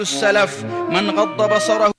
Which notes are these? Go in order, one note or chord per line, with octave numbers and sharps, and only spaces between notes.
C#3
G4
C#3
A2
F4
E4
D#4
D5
B2
D#5
E4